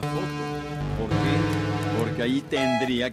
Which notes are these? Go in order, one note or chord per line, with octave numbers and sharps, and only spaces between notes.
D3
G1
G#2 D3 E3
E5 G#5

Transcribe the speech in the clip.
foto. ¿Por qué? Porque ahí tendría